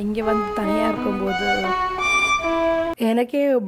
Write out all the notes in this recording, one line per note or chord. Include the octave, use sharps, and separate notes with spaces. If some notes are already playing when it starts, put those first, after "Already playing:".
G#4
D#4
B3
F#5
F#4
D6
E4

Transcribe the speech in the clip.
இங்கே வந்து தனியாக இருக்கும்போது எனக்கே